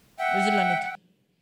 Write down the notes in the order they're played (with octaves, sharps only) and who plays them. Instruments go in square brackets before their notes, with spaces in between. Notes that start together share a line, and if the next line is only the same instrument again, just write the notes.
[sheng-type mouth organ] E5 G5 [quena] F#5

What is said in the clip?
esa es la neta.